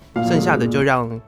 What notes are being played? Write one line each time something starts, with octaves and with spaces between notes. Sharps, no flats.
A#2 F5
G#3
A#2